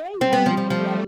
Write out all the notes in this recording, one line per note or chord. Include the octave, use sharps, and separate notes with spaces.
G3 C4
B3
F3
F3
F3 A3